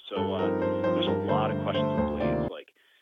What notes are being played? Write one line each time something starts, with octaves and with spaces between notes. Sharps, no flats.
G2 A4
F3 C4 D#4 A#4
G2 C5
F3 C4 D#4 C5
G2 A#4
D3 A3 C5
G2
D3 A3 C5
D2 C5
C3 D#3 A#3 F4 D5